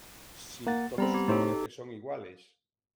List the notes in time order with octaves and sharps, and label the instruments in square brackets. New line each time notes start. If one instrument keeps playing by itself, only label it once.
[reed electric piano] A#3 F#5 A6
[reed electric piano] G3 C4 [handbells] B3 A#5 B5
[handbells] G4
[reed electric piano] A2 C5 C#5 [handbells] D#4 G4 A4